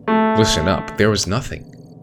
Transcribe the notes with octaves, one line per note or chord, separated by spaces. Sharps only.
A3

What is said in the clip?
listen up, there was nothing.